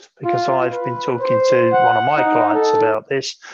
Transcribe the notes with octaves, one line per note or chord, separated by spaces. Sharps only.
F4
B4
C5
F#5
D#4
A4